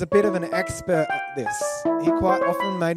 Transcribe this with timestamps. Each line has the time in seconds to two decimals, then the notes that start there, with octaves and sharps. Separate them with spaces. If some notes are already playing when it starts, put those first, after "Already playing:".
0.12 C#5
0.23 E4
0.53 E5
0.94 F5
1.10 G5
1.46 G#5
1.61 D5
1.85 E4
2.07 E4
2.28 C5
2.41 C#5
2.60 B5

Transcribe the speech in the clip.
a bit of an expert at this. He quite often made